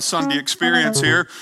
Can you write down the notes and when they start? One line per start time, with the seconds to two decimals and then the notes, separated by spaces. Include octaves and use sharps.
0.20 C#4
0.63 B3
0.73 B3
0.85 A3
0.95 C#3
1.06 B2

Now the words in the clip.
Sunday experience here.